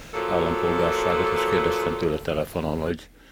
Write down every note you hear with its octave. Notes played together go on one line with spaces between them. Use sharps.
A#2 F3 F#3 A4